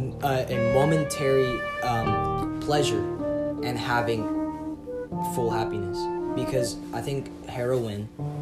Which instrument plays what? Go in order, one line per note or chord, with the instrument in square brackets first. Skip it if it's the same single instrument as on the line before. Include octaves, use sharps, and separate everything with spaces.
[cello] C#5
D5
[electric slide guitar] G4
[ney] F4
D5
A4
[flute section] D5
D#4
B4
A5
A5
D#4
D5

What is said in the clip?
uh, a momentary um, pleasure and having full happiness. Because I think heroin,